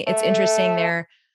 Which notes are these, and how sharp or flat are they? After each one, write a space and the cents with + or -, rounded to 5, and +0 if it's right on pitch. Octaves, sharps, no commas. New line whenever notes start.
A3 -5